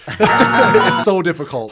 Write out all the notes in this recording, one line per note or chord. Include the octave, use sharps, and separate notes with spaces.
G#4
A#2 F#3 B3 A#4
A#4
B4